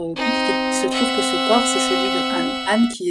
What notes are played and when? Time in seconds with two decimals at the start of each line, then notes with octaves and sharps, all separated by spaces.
0.16 C4 D#4
0.92 E5 F#5